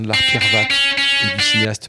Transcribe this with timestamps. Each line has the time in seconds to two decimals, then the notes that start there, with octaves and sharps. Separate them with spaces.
0.14 C4
0.42 C4
0.70 C#4
0.98 C#4
1.40 D4